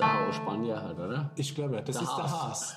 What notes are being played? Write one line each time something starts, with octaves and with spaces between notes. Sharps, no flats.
D3 E3 A3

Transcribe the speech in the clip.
der H.O. Spanier hat, oder? Ich glaube, das Der ist der Haas. Haas.